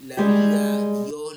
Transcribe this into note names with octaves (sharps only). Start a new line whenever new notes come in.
G3 G#3 G4